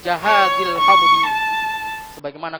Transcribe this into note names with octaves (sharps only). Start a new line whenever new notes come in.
C#5
C#6
A5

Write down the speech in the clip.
jahazil hadbi. Sebagaimana